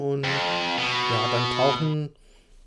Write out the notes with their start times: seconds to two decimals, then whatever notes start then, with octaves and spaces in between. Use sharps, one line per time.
0.24 F2
0.78 B2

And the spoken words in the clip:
Und ja, dann tauchen